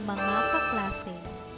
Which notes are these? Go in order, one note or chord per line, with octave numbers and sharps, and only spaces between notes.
D5 G5 E6 G6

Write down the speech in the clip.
mga kaklase.